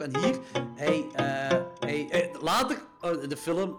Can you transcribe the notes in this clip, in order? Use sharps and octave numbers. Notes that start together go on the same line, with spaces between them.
G#4
F3 G4
A#2 C#4
F3 D#4
A#2 D#4
F3 F4
A#2
F3